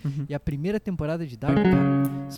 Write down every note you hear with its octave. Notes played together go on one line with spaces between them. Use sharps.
C#3
G#3
F#3
C#3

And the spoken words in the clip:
Uhum. E a primeira temporada de Dark, cara, os